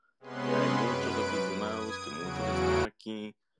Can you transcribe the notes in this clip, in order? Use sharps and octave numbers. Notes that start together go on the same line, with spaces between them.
C3 G#3 B3 C#4 B4 C6
F#2 B4 D7
D#6 G#6
E2 C#3 F#3 F#4 D7